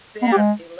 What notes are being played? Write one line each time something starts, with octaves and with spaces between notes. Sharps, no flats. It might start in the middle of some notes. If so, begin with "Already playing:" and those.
B3
A#3
G4
G#3